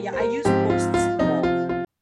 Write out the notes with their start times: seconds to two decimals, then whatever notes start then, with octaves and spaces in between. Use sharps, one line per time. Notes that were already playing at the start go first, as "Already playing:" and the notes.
Already playing: A#2 G3 A#3
0.13 C5
0.20 A#4
0.45 G#2 F3 C4 G4
0.70 F4
0.94 F4
1.19 C3 F3 C4 D#4
1.43 F4
1.69 F4